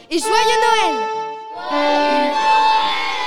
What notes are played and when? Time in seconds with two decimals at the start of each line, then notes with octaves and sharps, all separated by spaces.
0.23 A4
1.71 D4
2.34 A5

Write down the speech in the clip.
et joyeux Noël